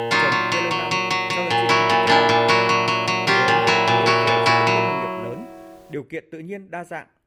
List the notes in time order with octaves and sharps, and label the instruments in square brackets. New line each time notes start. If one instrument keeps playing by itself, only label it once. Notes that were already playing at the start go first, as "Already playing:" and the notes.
Already playing: [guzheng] A#2
F#3 D#4 F4
F#3
F#3
F#3
F#3
F#3
F#3
A#2
F#3 E4 F#4
A#2
A#2 D4 E4
A#2
F#3 E4 F#4
F#3
F#3
F#3
F#3 F4 G4
A#2
F#3 E4 F#4
A#2
F#3 E4 F#4
A#2
A#2 E4 F#4
F#3